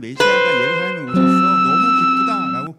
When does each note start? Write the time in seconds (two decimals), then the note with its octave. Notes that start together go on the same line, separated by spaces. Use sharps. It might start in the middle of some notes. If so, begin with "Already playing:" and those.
0.20 B4 C5
1.14 F#3 C4 E6